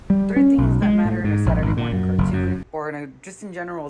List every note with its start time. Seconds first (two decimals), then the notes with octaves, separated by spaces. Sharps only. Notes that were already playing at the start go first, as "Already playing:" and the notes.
0.10 G3
0.36 C#4
0.58 B1
0.82 G#3
1.05 A2
1.24 G#2
1.46 A#1
1.62 G#1
1.77 A#2
1.92 F#2
2.18 F#1
2.33 F#2